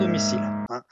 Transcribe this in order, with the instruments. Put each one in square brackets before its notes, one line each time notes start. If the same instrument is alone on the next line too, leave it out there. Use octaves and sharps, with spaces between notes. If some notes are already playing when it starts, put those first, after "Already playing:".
Already playing: [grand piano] G#2 A#3 E5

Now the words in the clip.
domicile.